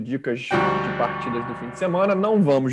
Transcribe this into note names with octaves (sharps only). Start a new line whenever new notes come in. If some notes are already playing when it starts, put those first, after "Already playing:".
D2 G#2 F3 G3 F#4 G5